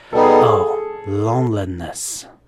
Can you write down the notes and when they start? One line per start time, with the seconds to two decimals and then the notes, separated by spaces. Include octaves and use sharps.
0.13 B2 G3 B3 D#4 A4
0.23 G#4
0.34 A4